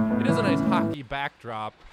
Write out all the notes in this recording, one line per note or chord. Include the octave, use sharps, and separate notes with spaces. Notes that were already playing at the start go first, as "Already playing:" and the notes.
Already playing: A2
B3
E3
C#4
A2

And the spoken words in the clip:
it is a nice hockey backdrop,